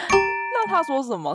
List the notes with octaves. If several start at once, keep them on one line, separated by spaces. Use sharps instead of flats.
G4 A#5 C#6 A6 D7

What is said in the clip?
那他说什么？